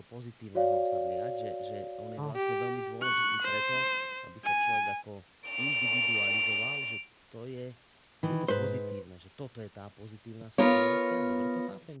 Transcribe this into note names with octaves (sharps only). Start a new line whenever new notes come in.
F#4 C#5 D5 F5
G4
C#6 F#6
C5
G#5
D7 F7
D#3 E3
G#2 B4 C5
B3 F4 A#4 C#5